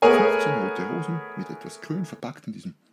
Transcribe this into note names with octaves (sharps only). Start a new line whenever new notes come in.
A3 B3 G#4 A#4 C#5 G#5